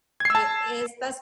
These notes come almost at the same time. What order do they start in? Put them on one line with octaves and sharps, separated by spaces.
G#6 C7 E6 A5